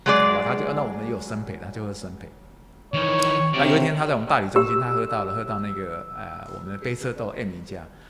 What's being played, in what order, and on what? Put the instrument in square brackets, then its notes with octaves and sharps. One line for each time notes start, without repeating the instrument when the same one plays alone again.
[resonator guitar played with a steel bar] F#3 G#3 D5
[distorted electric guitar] D#3 E3 [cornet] C#5
[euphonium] C3 [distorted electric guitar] F#4 D5
[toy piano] G4 [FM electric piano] E6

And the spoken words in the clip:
好吧？他就那我们有生培，他就喝生培。那有一天他在我们大理中心，他喝到了，喝到那个呃我们的杯色豆 M 名家，